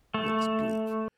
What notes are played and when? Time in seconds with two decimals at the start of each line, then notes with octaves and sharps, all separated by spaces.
0.14 A3